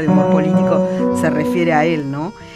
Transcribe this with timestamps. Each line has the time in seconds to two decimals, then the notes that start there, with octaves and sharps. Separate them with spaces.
0.08 F#3
0.54 F#3
0.99 B3
1.44 B3